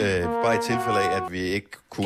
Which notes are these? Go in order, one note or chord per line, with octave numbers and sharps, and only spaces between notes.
A#3
F#4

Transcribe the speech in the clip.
Øh, bare i tilfælde af, at vi ikke kunne...